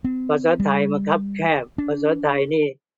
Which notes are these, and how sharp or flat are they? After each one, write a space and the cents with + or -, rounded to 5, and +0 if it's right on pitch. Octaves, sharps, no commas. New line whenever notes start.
C4 -35
G3 +20
D4 -30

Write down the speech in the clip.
ภาษาไทยมันคับแคบ ภาษาไทยนี่